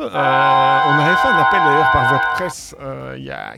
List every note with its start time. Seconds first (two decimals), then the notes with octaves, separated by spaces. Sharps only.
0.17 E4 A#4 C5 F#5 G5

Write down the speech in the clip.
Euh, on avait fait un appel d'ailleurs par voie de presse euh, il y a